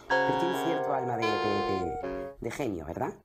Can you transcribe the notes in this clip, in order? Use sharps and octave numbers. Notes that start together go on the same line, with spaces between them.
C#3 F#4 C5 A#5 G#6
C3 A#4 F#5
D2 F4
F#2 C#3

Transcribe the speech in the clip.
pero tiene cierto alma de de genio, ¿verdad?